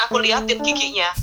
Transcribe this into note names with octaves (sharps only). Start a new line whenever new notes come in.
A3
D4
C#4